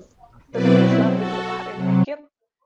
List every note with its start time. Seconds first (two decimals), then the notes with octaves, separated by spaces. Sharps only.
0.51 B2 F#3 C4 E4 B4 D5
1.13 F#4 A4
1.74 C3 F#3